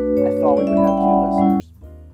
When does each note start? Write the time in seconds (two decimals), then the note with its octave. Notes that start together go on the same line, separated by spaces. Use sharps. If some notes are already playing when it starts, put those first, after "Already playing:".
Already playing: A3 D4 F#4 B4
0.17 C#5
0.37 C#5
0.57 G3 C#4 E4 D5
0.67 E5
0.77 B5
0.87 G5
0.97 F#5
1.38 G3 C#4 E4